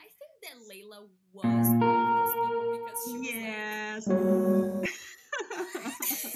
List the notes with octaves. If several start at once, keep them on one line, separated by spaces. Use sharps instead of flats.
A#2
A#4
G3 G#3 A#3 F#4 C#5